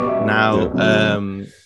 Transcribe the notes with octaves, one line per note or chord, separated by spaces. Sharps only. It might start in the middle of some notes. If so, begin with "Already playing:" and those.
Already playing: B2 G3 B3 C#6 D6
E5
C#3 F#3 C#4